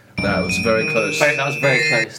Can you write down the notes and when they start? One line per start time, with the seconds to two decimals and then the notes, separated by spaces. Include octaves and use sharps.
0.18 A#1 F#2 G#3 D7
0.49 D#7
0.81 D#3
0.96 E7
1.63 D#3 A6 C7
1.79 A#6 D#7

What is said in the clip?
that was very close Right, that was very close.